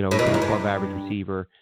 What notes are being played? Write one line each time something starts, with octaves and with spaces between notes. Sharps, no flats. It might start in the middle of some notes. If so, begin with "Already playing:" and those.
A2
B2
E2
G#2
G2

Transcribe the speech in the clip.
know, he's an above average receiver.